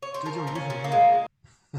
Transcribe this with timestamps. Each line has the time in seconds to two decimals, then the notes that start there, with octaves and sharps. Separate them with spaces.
0.03 C#5
0.14 C5
0.26 F3 A#4
0.47 A#2 C4
0.55 C#4
0.70 A#2
0.84 A#3
0.92 G#3